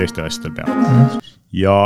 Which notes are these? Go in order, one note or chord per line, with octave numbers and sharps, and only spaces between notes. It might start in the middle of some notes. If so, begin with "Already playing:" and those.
Already playing: A#3
G#3 C4
A#3
A#3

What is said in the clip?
teistel asjadel peal. ja,